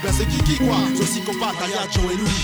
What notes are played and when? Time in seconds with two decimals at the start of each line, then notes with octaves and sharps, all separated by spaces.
0.08 C2 C3
0.26 C3 D#3 A3 D#4
0.43 C2 D3
0.60 C3 D#3 A3 C4 D#4
0.77 F#3 C4
0.95 A#3 F#4
1.12 F#3
1.30 A#3 F#4